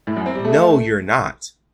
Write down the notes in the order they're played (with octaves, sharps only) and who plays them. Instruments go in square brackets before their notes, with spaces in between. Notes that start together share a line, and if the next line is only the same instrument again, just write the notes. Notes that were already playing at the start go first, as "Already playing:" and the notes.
[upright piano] A2
F#2
C4
G3
A3